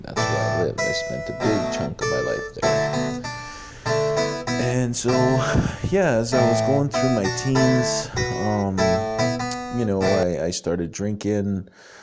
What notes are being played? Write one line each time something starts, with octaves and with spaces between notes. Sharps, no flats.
A2 E3 A3 A4 D5
B4 E5
B2 F#3 A3
A4 D5
D3 F#3 A3 E4 A4
B3
D4
D3 A3 D4
B3 E4
B3 E4
D3 A3 D4
A2 E3 A3
B3 E4
D4 F#4
D3 A3 E4 A4
F#4 B4
A2 A3 E4 A4
B3 E4
B3
A2 E3 A3 D4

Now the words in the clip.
That's where I lived. I spent a big chunk of my life there. And so, yeah, as I was going through my teens, um, you know, I, I started drinking.